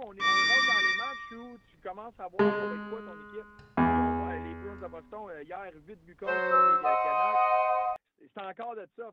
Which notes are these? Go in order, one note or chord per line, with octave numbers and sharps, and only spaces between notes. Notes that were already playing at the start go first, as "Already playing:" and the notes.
D6 A#6
G#3
E2
F#3 C5
E6
C5 D#5 F#5